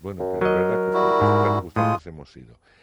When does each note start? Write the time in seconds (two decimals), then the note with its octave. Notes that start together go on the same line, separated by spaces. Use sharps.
0.19 F#2
0.41 F#3 A#4 D#5
0.94 G3 E4 F#4
1.21 G#2
1.76 A2 G#3 F4 D#6